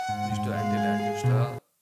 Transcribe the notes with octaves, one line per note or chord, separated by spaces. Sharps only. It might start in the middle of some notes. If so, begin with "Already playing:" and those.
Already playing: F#5
G#2
G#2
G#3 F5
G#4
G#4
B2